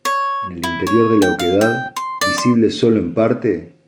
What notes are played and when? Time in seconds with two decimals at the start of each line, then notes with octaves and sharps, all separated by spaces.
0.05 C#5
0.63 E4
0.87 C#5
1.22 G5
1.39 F5
1.61 G5
1.96 C6
2.21 D5
2.38 C6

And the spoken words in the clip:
En el interior de la oquedad, visible solo en parte,